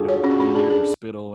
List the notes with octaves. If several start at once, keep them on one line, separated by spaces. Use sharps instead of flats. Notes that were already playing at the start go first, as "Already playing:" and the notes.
Already playing: D4 F4 F#4 G#4 A4
C#5
C#4 F#4
C#4
D4 G#4
G#4